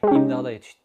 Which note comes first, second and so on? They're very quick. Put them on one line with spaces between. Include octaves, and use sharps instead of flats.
G#3 G4 C#4 D#4